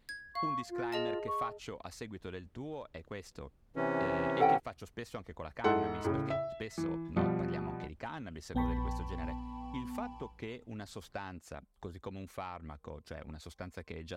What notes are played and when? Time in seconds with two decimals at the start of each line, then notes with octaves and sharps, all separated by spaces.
0.09 G#6
0.35 F5 C#6
0.70 F4
0.92 G#4 D#5 A5
1.27 C#6
3.76 C3 E3 C#4
4.40 A4 F#5 G5
5.64 G#2 E4 A4 F#5 C6
6.04 A2 C#3
6.30 E5
6.78 E3
7.16 B2 F3 G3
8.55 A#1 B3 G5 A5 B5 C#6